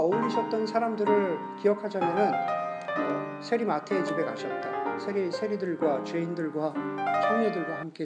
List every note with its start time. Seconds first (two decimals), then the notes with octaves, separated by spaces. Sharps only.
0.12 C3 D#3 G#3 A#5
0.22 C6
0.34 A#5
1.06 C3 G3 D4 A#5
2.01 C3 F3 C4 G#5
2.17 G5
2.32 F5
2.48 D#5
2.88 D5
2.96 D3 G3 D4 D#5
3.91 D3 G#3 D4 D5
4.07 D5
4.22 C5
4.39 G4
4.50 F4
4.62 G4
4.73 G#4
4.85 A#2 G3 D4 A#4
5.33 C5
5.81 F3 G#3 C4 D#4
6.75 D3 G3 D4
6.98 G5
7.06 F5
7.14 D#5
7.23 D5